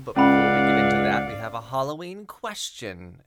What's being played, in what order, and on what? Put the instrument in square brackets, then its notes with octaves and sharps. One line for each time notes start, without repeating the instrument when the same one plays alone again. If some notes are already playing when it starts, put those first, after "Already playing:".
[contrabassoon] C#2 [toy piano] C#4 B5 [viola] D5 F5 [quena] F#5